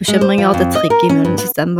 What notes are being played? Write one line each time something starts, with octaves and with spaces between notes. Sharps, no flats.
G#3
C5
F3
F2
D#5
A#4
C#4
G2
B3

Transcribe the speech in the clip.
bekymringer, det trigger immunsystemet